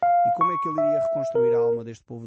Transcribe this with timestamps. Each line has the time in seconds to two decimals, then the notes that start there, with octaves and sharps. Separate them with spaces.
0.03 F5
0.41 C#6
0.78 E5
1.35 A#4